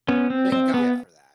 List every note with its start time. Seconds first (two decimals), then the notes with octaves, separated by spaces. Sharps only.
0.08 B3 C#4
0.30 C4
0.52 C4
0.74 B3